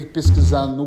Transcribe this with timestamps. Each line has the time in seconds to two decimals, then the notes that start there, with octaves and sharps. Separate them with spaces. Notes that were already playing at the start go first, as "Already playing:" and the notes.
0.25 F2
0.37 E2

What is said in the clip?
que pesquisar no